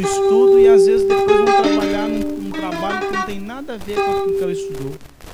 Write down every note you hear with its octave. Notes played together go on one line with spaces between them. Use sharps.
G4
G4
G#4
G4
D4
D4
D#4
E4
F#4
G4
F#4
G4